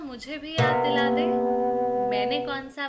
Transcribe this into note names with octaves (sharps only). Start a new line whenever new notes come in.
C3 A#3 B3